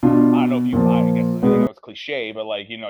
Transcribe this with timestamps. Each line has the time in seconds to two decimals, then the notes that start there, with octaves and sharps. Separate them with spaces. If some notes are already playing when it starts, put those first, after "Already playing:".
0.03 B2 D4 F4
0.73 A#2 F3
1.42 B2 G#3 B3